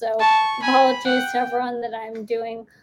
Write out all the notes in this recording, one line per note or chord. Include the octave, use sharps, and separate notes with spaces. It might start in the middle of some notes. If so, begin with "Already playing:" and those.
A5 C#6
G#5 B5
F#5 G5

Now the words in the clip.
So apologies to everyone that I'm doing